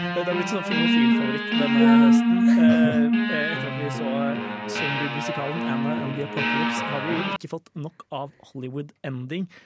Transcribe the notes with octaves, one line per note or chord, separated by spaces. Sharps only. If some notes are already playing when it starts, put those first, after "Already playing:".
Already playing: F3
G3
A#3
G#3
A#3
C4
A#3
G#3
C3
A#2
G#2
A#2
A#2
G#2
A#2
G#2
G3